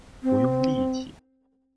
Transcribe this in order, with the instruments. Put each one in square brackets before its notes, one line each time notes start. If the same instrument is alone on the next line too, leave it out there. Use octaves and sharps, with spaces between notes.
[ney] C4